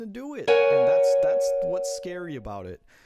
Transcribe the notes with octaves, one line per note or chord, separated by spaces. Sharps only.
A#4 C#5 F#5 G#5